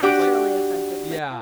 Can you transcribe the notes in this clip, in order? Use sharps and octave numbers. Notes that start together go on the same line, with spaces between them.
D4 F#4 G4 D6